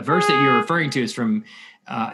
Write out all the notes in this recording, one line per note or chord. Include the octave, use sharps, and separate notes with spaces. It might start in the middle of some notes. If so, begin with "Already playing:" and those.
G#4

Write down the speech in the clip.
verse that you're referring to is from, uh,